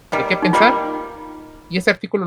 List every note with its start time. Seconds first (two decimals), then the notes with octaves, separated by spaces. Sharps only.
0.12 D#3 G3 A#3
0.42 D#4
0.53 D#3 G3 A#3 F4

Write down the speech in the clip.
de qué pensar y ese artículo